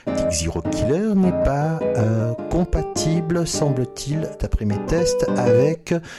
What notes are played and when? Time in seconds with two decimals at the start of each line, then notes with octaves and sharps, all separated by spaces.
0.07 F2 D3 G#3 C4 D#4 D5
0.65 F2 D3 G#3 C4 D#4
1.23 F2 D3 G#3 C4 D#4 D#5
1.42 C5
1.61 B4
1.80 F2 D3 G#3 C4 D#4 B4
2.00 F4
2.19 D#4
2.38 D3 G#3 D4 F4
2.57 F4
2.77 G4
2.96 D3 G#3 D4 F4
3.15 G4
3.34 F4
3.53 D3 G#3 D4 G4
4.12 D3 G#3 D4
4.70 B2 G3 D4 G#4
4.88 C5
4.98 B4
5.27 B2 G3 D4 C5
5.46 B4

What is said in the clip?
Zero Killer n'est pas euh, compatible, semble-t-il, d'après mes tests, avec